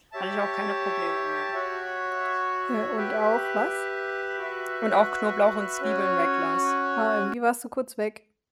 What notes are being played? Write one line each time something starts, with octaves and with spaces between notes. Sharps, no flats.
G4 C#5 E5 A5
F#4 C#5 E5
G4 B4 E5
F#4 B4 E5
C#4 F#4 C#5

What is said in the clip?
hatte ich auch keine Probleme mehr. Äh, und auch was? Und auch Knoblauch und Zwiebeln weglass. Ah, irgendwie warst du kurz weg.